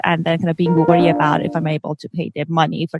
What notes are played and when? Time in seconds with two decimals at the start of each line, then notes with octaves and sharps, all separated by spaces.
0.66 A#4
0.77 A#4
0.88 F4
0.99 D4